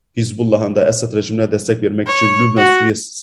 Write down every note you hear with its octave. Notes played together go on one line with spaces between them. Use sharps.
C#5
F#4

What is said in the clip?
Hizbullah'ın da Esed rejimine destek vermek için Lübnan-Suriye